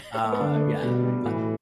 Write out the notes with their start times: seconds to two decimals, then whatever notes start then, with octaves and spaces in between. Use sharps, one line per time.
0.24 A3
0.32 B3
0.40 D3 D4
0.56 A3
0.61 B3
0.83 B2 G3
1.03 G3
1.25 A2 E3